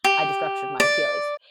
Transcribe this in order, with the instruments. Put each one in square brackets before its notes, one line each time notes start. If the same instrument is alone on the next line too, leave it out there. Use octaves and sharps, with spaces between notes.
[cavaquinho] G4
D5